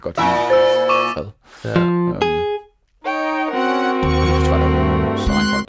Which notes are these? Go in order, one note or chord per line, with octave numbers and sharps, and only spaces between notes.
A#2 E4 E5
C5 E6 A6
C#6 D6 D#7
F3
G#4
D#4 C#5 G5
C4 C#4 F#4 A#4 F#5
D#2 C#6
G2 A3
G#3 C6 F#6